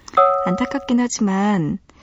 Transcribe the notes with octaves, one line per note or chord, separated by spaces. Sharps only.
C#5 F#5 D#6 E6